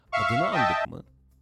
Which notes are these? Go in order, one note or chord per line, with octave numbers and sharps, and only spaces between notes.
E5 F5 C#6
D#5 E5 G5 A5